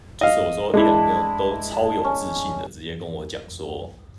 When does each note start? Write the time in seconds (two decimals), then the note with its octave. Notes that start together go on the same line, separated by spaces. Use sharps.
0.21 D#5 F5
0.74 G#3 D4 E4
1.72 A5
2.04 C#4